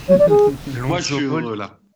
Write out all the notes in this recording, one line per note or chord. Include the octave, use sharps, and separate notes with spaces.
C#5
D5
G#4